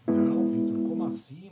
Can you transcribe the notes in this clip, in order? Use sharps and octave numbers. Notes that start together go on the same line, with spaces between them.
G#3 B3 E4